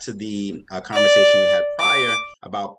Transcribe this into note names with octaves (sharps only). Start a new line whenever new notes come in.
D5
D6